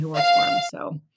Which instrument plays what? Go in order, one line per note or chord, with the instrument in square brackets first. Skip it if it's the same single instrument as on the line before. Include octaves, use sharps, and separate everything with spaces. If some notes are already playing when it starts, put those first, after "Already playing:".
[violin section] F5